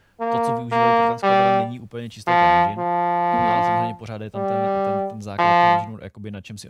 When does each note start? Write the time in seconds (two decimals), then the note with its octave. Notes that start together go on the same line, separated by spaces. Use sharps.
0.20 A#3
0.72 A#3
1.23 G3
2.27 F3
2.78 F3
4.35 G3
5.39 F3